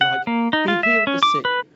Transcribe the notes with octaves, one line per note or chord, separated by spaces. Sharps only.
F#5
A#3
D#4
F4
E5
C#4
D6
B4